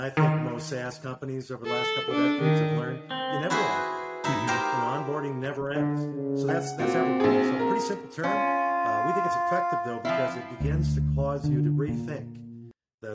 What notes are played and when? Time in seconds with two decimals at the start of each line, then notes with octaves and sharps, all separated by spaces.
0.17 D#3
1.66 A4
2.11 D4
2.41 D#3
3.11 C4
3.50 E4 F#4 G#4 B4 C5
4.24 D#4 E4 E5
4.47 G4 A#4 C5 G5
5.75 D3
6.12 C#3
6.49 F#5
6.79 A#2 C4 F#4
7.20 A#1 G#4
7.59 A#4
8.24 C#4 F4
10.05 F3 C4 E4 F5
10.60 D2
11.44 D3
11.88 A#2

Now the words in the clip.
I think most SaaS companies over the last couple of decades have learned you never walk away. You know, onboarding never ends. So that's that's everboarding. So pretty simple term. Uh, we think it's effective though because it begins to cause you to rethink the,